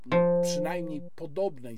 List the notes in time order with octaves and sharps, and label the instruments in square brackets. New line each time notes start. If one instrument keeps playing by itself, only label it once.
[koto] F3